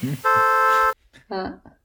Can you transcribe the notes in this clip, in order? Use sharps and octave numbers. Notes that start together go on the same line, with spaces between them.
A4 C5